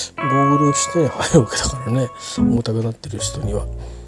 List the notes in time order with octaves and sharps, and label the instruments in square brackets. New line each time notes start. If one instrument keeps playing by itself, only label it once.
[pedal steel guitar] E4 C#5
[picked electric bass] D#1 G#3 B3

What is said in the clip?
ゴーグルして入るわけだからね重たくなってる人には。